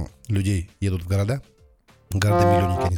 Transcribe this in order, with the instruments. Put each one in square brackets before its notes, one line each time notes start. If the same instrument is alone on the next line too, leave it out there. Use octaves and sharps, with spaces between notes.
[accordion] F3
C3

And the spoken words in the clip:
людей едут в города, города-миллионники они